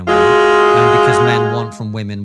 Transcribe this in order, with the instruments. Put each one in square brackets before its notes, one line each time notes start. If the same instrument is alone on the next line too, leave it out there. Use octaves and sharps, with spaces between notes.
[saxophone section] G#3 F4 F#4